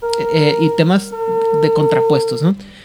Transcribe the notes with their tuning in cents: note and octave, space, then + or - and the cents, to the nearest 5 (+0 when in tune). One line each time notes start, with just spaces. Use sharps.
A#4 -5
A#4 -45